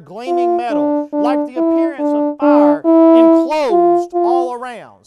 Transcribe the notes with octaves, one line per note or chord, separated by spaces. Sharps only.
F4
D4
D4
E4
D4
D4
E4
F4
F4